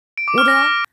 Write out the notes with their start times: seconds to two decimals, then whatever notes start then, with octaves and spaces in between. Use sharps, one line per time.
0.18 D7
0.28 D6
0.38 F6
0.48 A#6